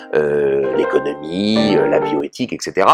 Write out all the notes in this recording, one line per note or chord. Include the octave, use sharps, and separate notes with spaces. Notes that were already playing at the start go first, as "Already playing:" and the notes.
Already playing: C4 D#4 A#4 F5
A3 C4 D#4 C5
A#4
C5
D3 G3 A#3 D5
A4
A#4
A#4
A4